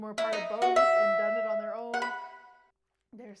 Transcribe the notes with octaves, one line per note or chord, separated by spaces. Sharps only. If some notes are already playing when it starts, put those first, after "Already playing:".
E4
D#4
F#4
E5
F#5
B5